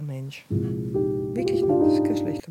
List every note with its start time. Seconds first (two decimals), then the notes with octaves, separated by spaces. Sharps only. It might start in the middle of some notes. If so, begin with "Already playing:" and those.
0.50 C2 A#2 F3 G#3
0.94 D#4 G4
1.37 F4
1.45 G4
1.54 F4
1.62 G4
1.69 D4 F4
1.80 D#4 G4